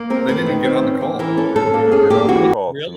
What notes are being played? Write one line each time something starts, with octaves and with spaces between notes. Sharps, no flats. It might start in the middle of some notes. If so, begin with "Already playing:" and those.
Already playing: A#3
C4 A#4
A3 B4
D#3
C4
C#4
A#3
E3 A#4
C#4 A4
C#4 A4
A#3
C#4 G#4
A#3 G4
E3 F#4